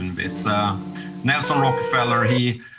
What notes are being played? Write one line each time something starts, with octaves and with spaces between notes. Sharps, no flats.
F#2 D3 F3
B4
A#4
B4
C5
C#5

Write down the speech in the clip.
in this. Uh, Nelson Rockefeller, he,